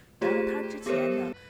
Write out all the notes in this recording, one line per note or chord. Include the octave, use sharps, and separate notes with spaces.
A3 F4 G4 G#4 C5 C#5
B3 G4 A4 A#4 C5 C#5